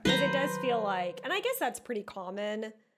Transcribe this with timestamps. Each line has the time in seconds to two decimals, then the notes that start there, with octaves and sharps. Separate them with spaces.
0.05 D#3 F#3 G3 B4 C5 A#5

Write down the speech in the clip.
Because it does feel like, and I guess that's pretty common,